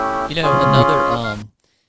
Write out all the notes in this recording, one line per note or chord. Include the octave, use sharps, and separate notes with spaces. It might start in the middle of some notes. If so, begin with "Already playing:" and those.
Already playing: A3 C#4 E4 G4
C#4 F4 G#4
F5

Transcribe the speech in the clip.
You know, another um,